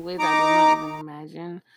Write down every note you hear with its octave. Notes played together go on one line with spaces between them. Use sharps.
D#4 A#5 D6